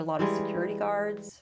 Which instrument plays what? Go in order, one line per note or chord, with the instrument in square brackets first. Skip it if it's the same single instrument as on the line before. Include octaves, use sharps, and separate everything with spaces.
[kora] E3 G3 G#3